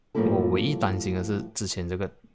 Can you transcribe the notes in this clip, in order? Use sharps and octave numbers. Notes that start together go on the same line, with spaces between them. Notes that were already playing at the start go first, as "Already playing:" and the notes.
A2 F3 G3 A#3 E4 A4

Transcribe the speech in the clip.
我唯一担心的是之前这个